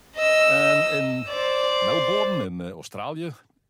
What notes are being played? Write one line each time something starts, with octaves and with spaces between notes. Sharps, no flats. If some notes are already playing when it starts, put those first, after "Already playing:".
D#5 E6
C5 D5